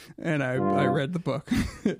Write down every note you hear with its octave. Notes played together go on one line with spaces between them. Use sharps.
G2 F4